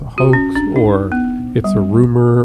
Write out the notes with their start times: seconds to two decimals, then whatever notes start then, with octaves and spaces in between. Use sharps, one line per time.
0.18 F#4
0.33 C#4
0.55 D4
0.76 D#4
1.12 B3
1.64 G3